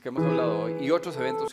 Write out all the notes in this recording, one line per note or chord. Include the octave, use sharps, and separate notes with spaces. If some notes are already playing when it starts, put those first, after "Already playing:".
E3 G#4
A4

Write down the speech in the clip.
que hemos hablado hoy y otros eventos